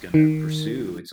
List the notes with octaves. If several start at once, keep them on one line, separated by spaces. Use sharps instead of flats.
D#3